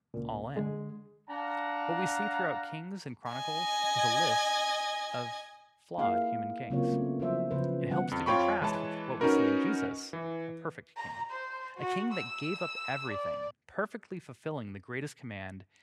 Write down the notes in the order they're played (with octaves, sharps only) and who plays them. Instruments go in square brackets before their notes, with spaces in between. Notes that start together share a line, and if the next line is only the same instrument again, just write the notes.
[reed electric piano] C#2 A#2
D3 G#3 G#4
[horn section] D4 F5 F#5 A5 A#5
[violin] D#5 G#5
[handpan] A#3 E4 G#4 F5
C#3 F#3 A#3 C4 F4 C#5
A3 B3
F3 F#3 E4 C5 E5
C#3 F3 B4 C5
E3 G3 B3 F#5
[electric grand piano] F2
F2 F4 C#5 G5 B5 C#6
E3 G#3 B4 C#5 A5
C#4 D#4 F#4 A#4 B4
E3
[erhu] A#5
C5
F#4
E6
D5